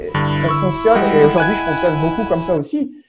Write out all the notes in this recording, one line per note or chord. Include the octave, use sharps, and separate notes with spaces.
G2 D3 E4
C#6 E6
G3 G#3 D#5 F#5 G5
G#5 F#6 G#6